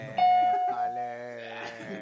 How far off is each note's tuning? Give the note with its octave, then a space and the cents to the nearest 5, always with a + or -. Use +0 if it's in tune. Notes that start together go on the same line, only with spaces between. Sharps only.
F#5 -30